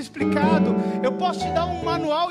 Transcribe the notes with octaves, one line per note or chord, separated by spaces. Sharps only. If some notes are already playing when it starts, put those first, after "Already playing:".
G3 D#4 G#4
F#3 G3 A3 E4
E2 F#5
D3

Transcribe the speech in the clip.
explicado. Eu posso te dar um manual,